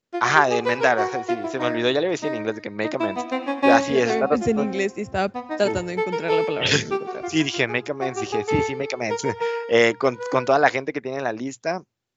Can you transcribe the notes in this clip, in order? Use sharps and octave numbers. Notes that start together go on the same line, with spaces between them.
F4
F#4
G4
G#4
B4
A#4
F#4
F4
E4
D#4
D#4
D#4
E4
B3
C4
C#4
C#4
F#4
F4
C4
B3
D#4
A4
A4
A#4
A4
G4
F#4
F4
E4
F4
G#4
F#4
G4
G#4
A4
A#4
A#4
A#4
B4
B4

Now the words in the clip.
Ajá, de enmendar, sí, se me olvidó, ya le decía en inglés de que make amends. Así Yo es. está pensé en inglés y estaba tratando de encontrar la palabra. Sí, dije make amends, dije sí, sí, make amends. Eh, con, con toda la gente que tiene en la lista,